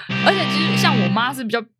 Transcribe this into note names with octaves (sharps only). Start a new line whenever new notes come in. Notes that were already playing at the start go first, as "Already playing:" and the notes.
C2 G4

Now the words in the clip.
而且其实像我妈是比较。